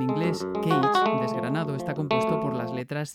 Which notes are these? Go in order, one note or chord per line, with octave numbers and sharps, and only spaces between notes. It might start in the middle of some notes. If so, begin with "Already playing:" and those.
Already playing: A4
G#3
F#2
F#2
G#3
F3 F#4
G#3 G#4
F#4
G#3 A3
G#3
F3
G#3
F#2
F3
F#2
F#2 A3
F#2
F#2
F3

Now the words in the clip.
inglés, cage, desgranado, está compuesto por las letras